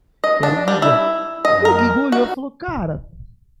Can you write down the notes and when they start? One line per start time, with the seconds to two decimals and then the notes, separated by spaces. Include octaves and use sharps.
0.24 D#5
0.43 D4
0.68 G3
0.82 E4
1.45 D#5
1.65 A#4
2.12 F#4